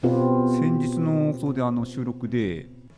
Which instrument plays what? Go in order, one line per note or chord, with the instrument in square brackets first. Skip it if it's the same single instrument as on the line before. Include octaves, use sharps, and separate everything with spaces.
[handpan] B2 B3 C4 F4 G4 B4